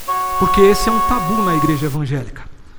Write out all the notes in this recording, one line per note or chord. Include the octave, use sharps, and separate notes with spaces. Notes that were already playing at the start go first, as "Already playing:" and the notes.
F#4 C#5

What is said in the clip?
porque esse é um tabu na igreja evangélica.